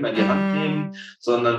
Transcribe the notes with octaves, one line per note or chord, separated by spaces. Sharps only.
G3